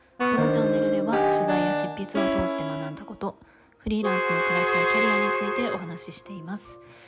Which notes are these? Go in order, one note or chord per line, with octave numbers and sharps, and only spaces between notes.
B3 C#6 F6
D#3 D4 C5
G4 D#5 F#5 G#5
D4
C#4 E4
F#4 G#4 C5 C#6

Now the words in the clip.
このチャンネルでは取材や執筆を通して学んだことフリーランスの暮らしやキャリアについてお話ししています。